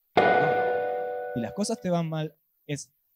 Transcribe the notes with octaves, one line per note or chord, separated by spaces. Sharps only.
B4 D5 D#5 F5 F#5